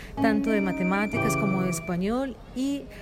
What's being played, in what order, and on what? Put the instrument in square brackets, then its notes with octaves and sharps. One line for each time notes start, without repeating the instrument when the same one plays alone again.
[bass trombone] A#1 [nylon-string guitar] C#4
[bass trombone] D#4 [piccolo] D7
[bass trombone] C#3 [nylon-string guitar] E3 G4